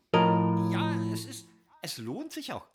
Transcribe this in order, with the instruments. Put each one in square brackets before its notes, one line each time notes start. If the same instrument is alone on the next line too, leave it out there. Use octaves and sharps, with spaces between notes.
[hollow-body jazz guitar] A2 F3 A#4 D#5